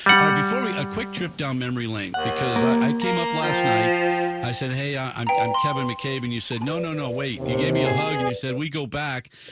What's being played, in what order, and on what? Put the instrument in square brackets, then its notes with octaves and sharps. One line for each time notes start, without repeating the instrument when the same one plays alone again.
[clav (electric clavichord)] G3 F#5
[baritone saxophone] D#2 [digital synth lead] F#5
[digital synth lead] A#3
[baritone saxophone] A#3 [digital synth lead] A#5
[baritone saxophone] F3 [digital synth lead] G5
[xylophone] G5 A#5
C6
[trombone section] D#2 C3
[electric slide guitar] G#4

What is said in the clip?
All right, before we, a quick trip down memory lane because I, I came up last night. I said, "Hey, I- I'm I'm Kevin McCabe," and you said, "No, no, no, wait." You gave me a hug and you said, "We go back